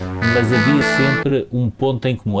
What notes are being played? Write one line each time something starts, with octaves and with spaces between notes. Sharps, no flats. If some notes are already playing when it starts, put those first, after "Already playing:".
Already playing: F#2
F#2 B3
E3 A3 B3
D4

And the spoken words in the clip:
mas havia sempre um ponto em comum.